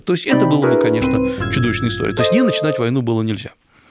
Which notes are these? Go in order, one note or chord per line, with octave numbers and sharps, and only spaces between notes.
C3 C4 D#4 D5 G5 B5
D4 E4 F#4 G#4 A#4 B4
C2 G#2 C4 B4 C6 D#7
G1 F#2 A2 F4 E6 G#6
A4 C5 D#5 D#6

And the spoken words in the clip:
То есть это было бы, конечно, чудовищная история. То есть не начинать войну было нельзя.